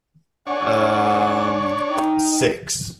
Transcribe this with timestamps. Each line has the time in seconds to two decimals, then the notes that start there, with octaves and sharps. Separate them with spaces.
0.47 D4 C#5 F#5 G#5
1.89 D#4 G5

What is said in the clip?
Um, six.